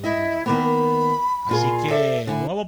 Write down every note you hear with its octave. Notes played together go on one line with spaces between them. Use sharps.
E4 D#5 E5
D#3 A#3 B3 B5
A#2 F4 G#4
A4 D5 E5
D3 E4 G#5